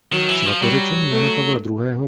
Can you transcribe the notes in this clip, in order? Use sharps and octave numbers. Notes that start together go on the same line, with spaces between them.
D#3 F#3
E3
F3
F#3 G3
A3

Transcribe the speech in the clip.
Svatořečení Jana Pavla II.